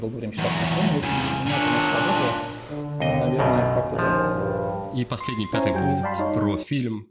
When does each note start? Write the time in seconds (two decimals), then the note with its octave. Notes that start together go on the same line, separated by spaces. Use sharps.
0.38 E2 F#3
1.03 E2 C#3
1.46 A#2 C#4 D4
2.69 D3
3.00 D#2 D#5
3.39 B1 F#2 B2
3.95 A#1 D#2 D3 F3 C#4
4.35 G2
5.20 C6
5.53 C#4 E4 C5 C#5 G#5 A#5
5.73 F#2 G3 F#4 G5
6.03 D5 F5 A5 B5 C6
6.18 G3 D#4 C#5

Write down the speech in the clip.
долгое время читал хрень-хрень, но вот у меня вот оно сработало, наверное, как-то так. И последний пятый пункт про фильм